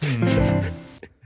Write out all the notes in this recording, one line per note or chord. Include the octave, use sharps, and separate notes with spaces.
C3 E3 F3 C4 D4